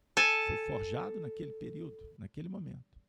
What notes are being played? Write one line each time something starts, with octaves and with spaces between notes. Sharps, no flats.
A4 G#5 A5